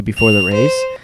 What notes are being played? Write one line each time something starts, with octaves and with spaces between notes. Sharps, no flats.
F7
C5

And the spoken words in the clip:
before the race.